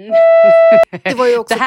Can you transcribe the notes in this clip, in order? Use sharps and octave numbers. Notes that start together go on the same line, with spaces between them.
E5